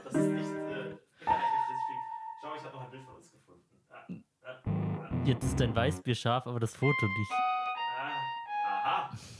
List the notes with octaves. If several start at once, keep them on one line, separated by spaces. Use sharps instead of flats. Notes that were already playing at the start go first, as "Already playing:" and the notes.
D#3 G3
A5 A#5
G#2 D#3 F#3
F2 B2
C#2 F#2 C3
F#2
C6
F#5 D#6
A#5
A#5
G#5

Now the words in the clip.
Das ist nicht äh, geeignet für das Spiel. Schau, ich habe noch ein Bild von uns gefunden. Ah, ah, Jetzt ist dein Weißbier scharf, aber das Foto nicht. ah, aha.